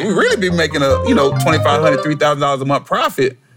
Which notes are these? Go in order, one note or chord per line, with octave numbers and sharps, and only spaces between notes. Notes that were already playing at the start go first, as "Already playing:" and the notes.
G3
F2
F2
D#3
F2 C5
G#3 A#4
D5
C3 F5
G#2 D#5
G3 A#4
C5
G3 D5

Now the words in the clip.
Like, we really be making a, you know, $2,500, $3,000 a month profit